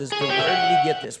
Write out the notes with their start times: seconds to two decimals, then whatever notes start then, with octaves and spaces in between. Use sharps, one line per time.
0.12 G#4
0.21 C#5
0.30 G4
0.39 E5
0.48 F#5